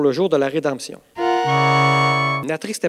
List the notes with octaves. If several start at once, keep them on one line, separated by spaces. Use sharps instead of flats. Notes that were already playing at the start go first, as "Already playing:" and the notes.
F4 A#4 F#5
C#3 E4 D5 C#6